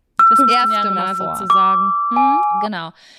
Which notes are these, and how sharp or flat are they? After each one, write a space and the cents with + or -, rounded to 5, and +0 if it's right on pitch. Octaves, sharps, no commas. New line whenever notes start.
E6 +30
D6 -15
G#5 +10